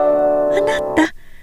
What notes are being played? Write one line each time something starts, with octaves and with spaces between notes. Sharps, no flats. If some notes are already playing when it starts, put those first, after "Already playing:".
Already playing: D3 F#3 C5 D5 E5 F#5
B2 A3
C3 E3 G3
B2 A3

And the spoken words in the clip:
あなた